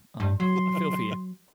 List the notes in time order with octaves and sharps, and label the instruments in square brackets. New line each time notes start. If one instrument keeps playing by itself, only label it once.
[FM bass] G2
[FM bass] F#3 [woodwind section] C6